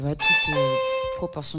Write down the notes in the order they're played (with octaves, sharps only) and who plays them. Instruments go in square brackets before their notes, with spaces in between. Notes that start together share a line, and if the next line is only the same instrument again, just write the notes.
[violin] A5
C5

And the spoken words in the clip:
voilà, toute euh, proportion